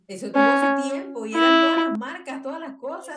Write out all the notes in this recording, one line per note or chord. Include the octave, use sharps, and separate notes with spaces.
C#4
E4